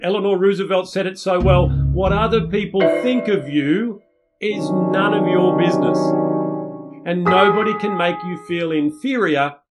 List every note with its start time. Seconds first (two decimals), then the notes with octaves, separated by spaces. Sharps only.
1.40 G#1 C#2
2.07 E3
2.80 D#4 F4 B4 C5 D5 E5
4.50 C3 D#3 F#3 C#4 D4
7.25 G#4 D#6 B6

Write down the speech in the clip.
Eleanor Roosevelt said it so well what other people think of you is none of your business. And nobody can make you feel inferior